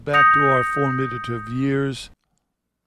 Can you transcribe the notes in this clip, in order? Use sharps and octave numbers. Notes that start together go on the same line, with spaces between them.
D#6 G6 A#6 C#7 F7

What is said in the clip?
back to our formative years,